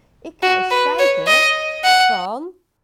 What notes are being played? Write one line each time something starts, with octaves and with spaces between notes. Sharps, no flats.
F#4
B4
C#5
D#5
F#5